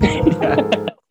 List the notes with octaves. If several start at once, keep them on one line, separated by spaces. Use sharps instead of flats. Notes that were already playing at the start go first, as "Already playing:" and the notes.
Already playing: G#2 A#4
F3 B4
G#4
G#2 A4